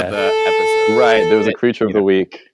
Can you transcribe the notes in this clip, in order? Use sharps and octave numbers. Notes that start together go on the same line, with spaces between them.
A4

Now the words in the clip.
of the episode. Right. There was a creature of the know, week.